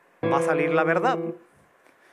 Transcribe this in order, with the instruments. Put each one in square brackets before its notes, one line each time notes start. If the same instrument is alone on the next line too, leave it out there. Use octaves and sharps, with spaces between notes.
[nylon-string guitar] E3 F3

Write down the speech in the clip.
va a salir la verdad.